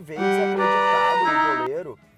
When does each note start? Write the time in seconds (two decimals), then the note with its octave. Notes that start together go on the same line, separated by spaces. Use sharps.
0.18 G3 G4 F#5
0.59 B4 D5 A#5
1.25 D#4 E4